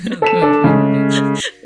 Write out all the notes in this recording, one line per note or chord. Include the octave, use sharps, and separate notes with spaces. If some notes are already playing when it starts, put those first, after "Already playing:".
A4 B6 E7
D4 A4
C#3 G#3 A3